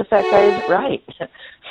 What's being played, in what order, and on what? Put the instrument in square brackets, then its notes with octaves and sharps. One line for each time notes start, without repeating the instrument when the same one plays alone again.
[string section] F#4 A4